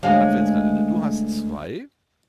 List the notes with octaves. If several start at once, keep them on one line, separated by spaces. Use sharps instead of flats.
D2 G#3 F5